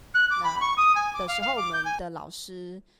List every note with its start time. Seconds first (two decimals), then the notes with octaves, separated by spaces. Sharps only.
0.14 F#6
0.30 D6
0.44 B5
0.60 C#6
0.77 D#6
0.95 G#5
1.14 D6
1.28 F5
1.41 F5
1.56 D6
1.73 G6
1.85 G#5